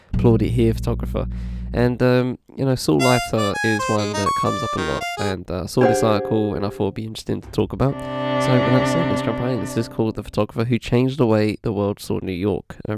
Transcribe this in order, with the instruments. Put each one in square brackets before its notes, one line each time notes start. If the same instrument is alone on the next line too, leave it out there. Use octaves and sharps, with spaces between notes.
[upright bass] A#1 F#3
[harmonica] F5
D5
G#5
C5
G#3
D#4
C#6
D5
D#3
F5
G#4
[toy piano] D4 C5 F#5 [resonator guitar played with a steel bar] G4 G#4
[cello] C3 D4